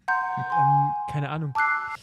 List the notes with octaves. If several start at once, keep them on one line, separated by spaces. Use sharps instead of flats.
F#5 A#5 C6 G6
G#5 C6
A5 D6 E6 F#6 C7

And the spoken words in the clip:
äh, ähm, keine Ahnung.